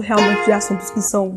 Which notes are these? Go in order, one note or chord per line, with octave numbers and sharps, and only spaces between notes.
F4 G#4 A#4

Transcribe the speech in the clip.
realmente de assuntos que são